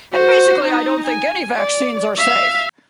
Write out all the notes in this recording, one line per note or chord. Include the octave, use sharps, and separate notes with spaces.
F#4 C5
D#4
G#5
D5
E5 F5